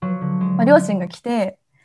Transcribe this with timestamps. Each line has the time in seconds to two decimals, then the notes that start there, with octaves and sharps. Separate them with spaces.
0.02 F3 F#3
0.21 D3
0.41 G#3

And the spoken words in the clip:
まあ、両親が来て